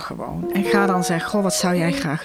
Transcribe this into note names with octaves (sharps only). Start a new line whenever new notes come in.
F4
A#4
F#5
D#5
C5
C#4